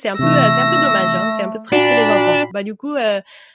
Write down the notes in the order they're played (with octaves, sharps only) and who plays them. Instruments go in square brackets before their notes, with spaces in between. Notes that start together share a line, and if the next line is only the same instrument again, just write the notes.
[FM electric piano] C3 E3 [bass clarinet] A3 [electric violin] E6 A#6
[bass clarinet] A#2 [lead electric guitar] D4 [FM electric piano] F#4 [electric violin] B5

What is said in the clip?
c'est un peu, euh, c'est un peu dommage, hein, c'est un peu triste les enfants. Bah du coup, euh,